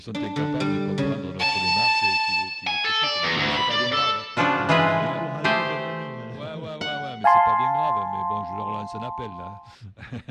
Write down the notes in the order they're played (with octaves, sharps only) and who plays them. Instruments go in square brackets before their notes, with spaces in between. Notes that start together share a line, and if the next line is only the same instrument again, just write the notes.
[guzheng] D4
D3
G3
C#3
[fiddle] A5
[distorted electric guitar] G#5
A4
D5
E2
D2
B5
D5
A4
[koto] C#3 F3 D4 F4 F#4
E3 G#3 F4 G#4 B4
A3 G4 G#4 C5
F#5
[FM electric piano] F5 G#5 A5 C6